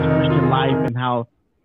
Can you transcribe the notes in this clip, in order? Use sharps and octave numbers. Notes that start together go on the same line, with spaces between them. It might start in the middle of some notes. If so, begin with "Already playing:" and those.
Already playing: F1 F2 D#3
D#4
F4
G#4
A#4
C3 D#3 G#4